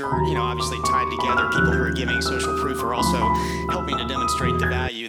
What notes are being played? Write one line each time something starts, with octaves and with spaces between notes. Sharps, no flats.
B5
D#2 D#3 F#3 A#5
C6
D6
C#6
B5
E6
F6
D#2 C#3 F3 F#6
G6
F#6
E6
D#6
D6
C6
D2 C3 F3 B5
B5
E6
E6
D#6
E2 B2 F#3 D#6
G#6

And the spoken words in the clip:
are you know obviously tied together. People who are giving social proof are also helping to demonstrate the value.